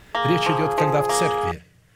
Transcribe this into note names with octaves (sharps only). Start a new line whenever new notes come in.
A#3 G#4
F3
F3
A#3